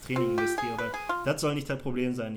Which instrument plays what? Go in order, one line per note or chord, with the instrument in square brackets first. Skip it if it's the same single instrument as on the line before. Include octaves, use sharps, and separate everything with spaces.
[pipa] C4 [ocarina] F4
[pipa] G4
G#4
B4
G#4
F4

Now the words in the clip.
Training investiere, weil das soll nicht das Problem sein.